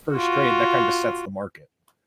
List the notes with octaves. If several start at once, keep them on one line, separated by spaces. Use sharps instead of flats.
F4 F#4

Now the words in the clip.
first trade that kind of sets the market.